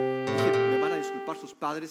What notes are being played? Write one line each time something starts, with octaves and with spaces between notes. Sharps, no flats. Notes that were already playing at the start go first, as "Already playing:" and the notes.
Already playing: C3 G4
A2
A#2
A#2